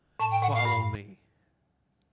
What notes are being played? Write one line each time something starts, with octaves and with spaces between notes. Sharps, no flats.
A2 A5
G5
A2 F#5
F5
G2